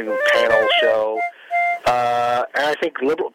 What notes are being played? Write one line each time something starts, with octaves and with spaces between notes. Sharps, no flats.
C5
D5
C5
D5
C5
F5
D#5
F5
F5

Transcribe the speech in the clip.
panel show. Uh, and I think liberal.